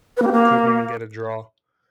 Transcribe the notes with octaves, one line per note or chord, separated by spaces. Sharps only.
B4
A#3
G4
A#3